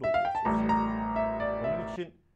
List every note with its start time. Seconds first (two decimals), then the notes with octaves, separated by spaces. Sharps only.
0.04 E5
0.14 F5
0.25 G5
0.35 A5
0.45 A1 A2 G3 A#5
0.69 A#5
1.16 E5
1.40 D5
1.64 E5